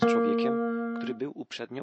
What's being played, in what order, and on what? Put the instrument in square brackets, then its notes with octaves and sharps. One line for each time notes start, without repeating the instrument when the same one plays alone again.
[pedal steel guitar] A#3